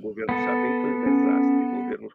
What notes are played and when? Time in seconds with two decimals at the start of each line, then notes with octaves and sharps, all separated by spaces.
0.29 B3 A4
1.06 C#4